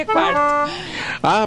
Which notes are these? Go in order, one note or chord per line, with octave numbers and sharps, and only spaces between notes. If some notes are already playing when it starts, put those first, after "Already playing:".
A4
E4
G4
C#5
D4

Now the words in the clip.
é quarto. A